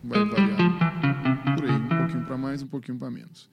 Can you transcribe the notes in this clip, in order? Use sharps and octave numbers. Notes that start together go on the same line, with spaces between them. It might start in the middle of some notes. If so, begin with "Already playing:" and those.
G#3
G3
F3
E3
C#3
C3
C#3
C#3
E3